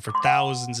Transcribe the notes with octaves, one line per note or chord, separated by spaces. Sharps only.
D6
C6
D6
F#5